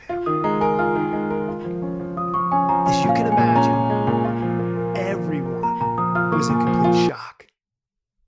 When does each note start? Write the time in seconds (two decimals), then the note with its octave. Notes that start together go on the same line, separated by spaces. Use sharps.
0.09 F4
0.26 D#3 D#6
0.44 G#3 A#5
0.61 A#4 G#5
0.79 F4 F6
0.96 D#3
1.13 G#3
1.30 A#4
1.48 F4
1.65 F3
1.82 C#4
2.00 F3
2.17 F4 D#6
2.34 F3 C#6
2.52 C#4 G#5
2.69 F3 A#5
2.86 C#4 G#5
3.04 A#2
3.09 F5
3.21 G#3
3.32 G#5
3.38 A#2
3.55 C#4 A#5
3.73 A#2
3.90 G#3
4.07 A#2
4.25 F4
4.42 F3
4.59 A#3
4.77 A#4
4.94 F4
5.11 F3
5.28 A#3
5.46 A#4
5.63 A#3 A#5
5.80 A#2 A#5
5.98 F3 D#6
6.15 F4 F6
6.32 A#3 C#6
6.50 A#2
6.55 G#5
6.67 F3
6.79 G#5
6.84 F4